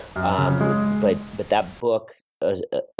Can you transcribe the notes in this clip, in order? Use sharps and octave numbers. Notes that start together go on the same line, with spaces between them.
F#2
C#3
G#3